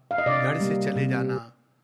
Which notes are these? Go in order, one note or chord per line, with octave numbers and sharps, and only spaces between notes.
F5
D#5
C3 D5
G3 A#3
C3